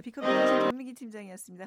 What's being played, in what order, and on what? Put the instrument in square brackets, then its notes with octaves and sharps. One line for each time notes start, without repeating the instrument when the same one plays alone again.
[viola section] D#3 G3 C4 D#5